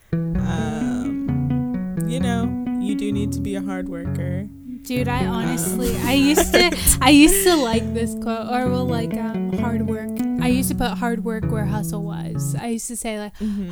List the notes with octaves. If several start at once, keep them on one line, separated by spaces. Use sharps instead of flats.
E3
E2 B2 F#3
A3
B3
C#4
E2 C#3 B3
B3
F#3
E3
E2 B2 F#3
B3
B3
C#4
E2 B2
F#2 C#3
F#2 C#3
F#3
E3
F#3
E2 B2
E2 C#3
E2 B2 A3
F#2 C#3 F#3
E3
A3
F#3
F#3
F#2 C#3 A3
A3
B3
E3
E2 B2 F#3
E2 C#3 E3
C#3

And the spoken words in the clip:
Um, you know, you do need to be a hard worker. Dude, I honestly, um. I used to, I used to like this quote, or well, like um, hard work. I used to put hard work where hustle was. I used to say like mm-hmm.